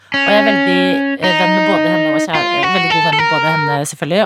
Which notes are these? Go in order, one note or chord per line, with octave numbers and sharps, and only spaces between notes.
C#4
D#4
F4
F#4
A4
A4
A#4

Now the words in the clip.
Og jeg er veldig eh, venn med både henne og kjære, eh, veldig god venn med både henne, selvfølgelig,